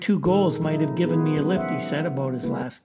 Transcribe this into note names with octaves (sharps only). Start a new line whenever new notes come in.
A#2 D#3 G#3 D#4 A4
D#3 F3 F#3 G#3 D#4 E4
B3 F4 G#4 B4
D#3 G3 C#4 F#4
F3 C5 E5 F#5
C#3 G#3 A#3 E4 F#4 B4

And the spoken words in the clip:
two goals might have given me a lift, he said about his last